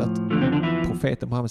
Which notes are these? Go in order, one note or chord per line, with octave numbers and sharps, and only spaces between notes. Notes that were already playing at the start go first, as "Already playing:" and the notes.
Already playing: A2 F3
E2 D3 F3 A3
C3 C4
D3 D4
E3 E4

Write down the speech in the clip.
att profeten Muhammed